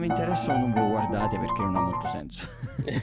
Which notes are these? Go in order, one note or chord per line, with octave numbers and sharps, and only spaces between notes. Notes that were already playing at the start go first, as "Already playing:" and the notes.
Already playing: A2
A#2 F#5
G5
A#2
F#5
G5
A#2 F#5 A5
G5 A#5
A#2
A5 C6
A#2
C6
A#5 D6
A#2 A#5 D6
A5 C6
F#5